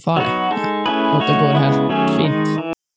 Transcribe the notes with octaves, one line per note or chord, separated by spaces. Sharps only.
F#3 B3 D#4 F#4
G#3 D#4 A4
A3 C#4 E4 G#4 B4
A3 D#4 F#4 C#5
C#3 G#3 B3 E4
D#3 F#3 A3 C#4 G#4
D#3 G#3 D#4
E3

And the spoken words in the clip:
farlig. Ja. Og at det går helt fint.